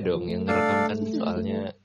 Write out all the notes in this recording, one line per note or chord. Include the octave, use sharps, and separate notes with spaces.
F3
A3
A3 D4 A4 D5 F5
A3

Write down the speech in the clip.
dong, yang ngerekam kan soalnya